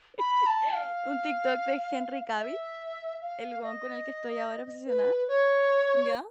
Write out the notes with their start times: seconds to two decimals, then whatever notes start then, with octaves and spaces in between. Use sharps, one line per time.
0.19 B5
0.47 A5
0.74 F5
2.40 E5
3.22 F5
3.63 D#5
4.87 B4
5.28 C#5